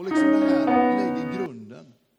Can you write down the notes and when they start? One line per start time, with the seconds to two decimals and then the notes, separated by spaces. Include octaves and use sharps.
0.11 D#4
0.17 C#4
0.42 C#4
0.67 B3